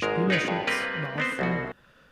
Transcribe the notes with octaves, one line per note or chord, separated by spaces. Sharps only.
G#1 G#2 G#3 A#4
D#4 F4 G#4 B4 C#5 D5
G1 G2
G3 A#3 C4 A#4 B4 D#5
B3 C4 C5
C2 B2 F#4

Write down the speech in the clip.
Spielerschutz laufen.